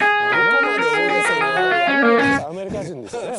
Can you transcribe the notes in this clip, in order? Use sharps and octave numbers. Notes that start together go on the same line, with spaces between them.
G#4
A#4
G#4
A#4
G#4
G#4
A#4
G#4
F#4
F4
C#4
A#3
C#4